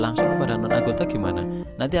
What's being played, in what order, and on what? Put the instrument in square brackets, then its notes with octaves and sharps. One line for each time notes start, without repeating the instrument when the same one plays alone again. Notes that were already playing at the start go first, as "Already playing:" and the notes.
Already playing: [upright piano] D#4
[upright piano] F3 [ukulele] D5 F5
[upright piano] F3
[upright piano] D#4 [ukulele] D5 F5
[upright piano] D#4
F3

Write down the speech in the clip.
langsung kepada non anggota gimana? Nanti